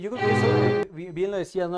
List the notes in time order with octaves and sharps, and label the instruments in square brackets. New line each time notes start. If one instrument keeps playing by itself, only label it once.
[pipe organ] G#2 B2 [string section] G#3 G4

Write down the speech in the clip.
Yo creo que eso, bien lo decías, ¿no?